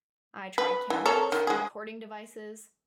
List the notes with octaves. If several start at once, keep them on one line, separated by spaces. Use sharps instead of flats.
B4
E3
A4 A#4 C#5
D#3
G#3 G#4